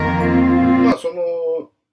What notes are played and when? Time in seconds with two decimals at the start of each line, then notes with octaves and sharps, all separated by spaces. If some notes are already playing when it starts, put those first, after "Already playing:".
Already playing: F2 D#3 A#3 A#4
0.24 C4 F4
0.58 A#2 A#3